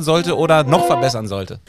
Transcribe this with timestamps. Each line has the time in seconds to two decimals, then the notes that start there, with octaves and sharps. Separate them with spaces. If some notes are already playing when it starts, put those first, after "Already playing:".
0.11 C4
0.65 F4 B4